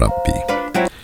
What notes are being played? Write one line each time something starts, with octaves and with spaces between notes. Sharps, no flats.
C5 F5 A#5
D4 F4 B4
F#3 C4 E4 F4 C#5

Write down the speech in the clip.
Rabbi.